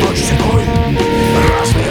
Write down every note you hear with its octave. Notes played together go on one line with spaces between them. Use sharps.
A#3
A#3
A#4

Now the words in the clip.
дождь седой. Разные,